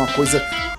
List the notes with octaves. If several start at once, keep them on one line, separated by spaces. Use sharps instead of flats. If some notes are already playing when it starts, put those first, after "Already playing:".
Already playing: E5
C4
D4 F5
E4